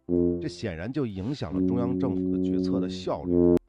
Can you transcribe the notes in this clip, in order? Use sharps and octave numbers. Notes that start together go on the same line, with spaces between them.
F2
F#2
F2